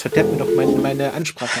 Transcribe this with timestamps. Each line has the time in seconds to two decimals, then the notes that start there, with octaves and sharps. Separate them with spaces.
0.12 A4
0.16 E1 E4 G#4
0.44 G#4
0.48 F4 A4
0.63 D2 D3 G#3 C4
0.78 E4 G#4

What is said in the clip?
verderbt mir doch meine, meine Ansprache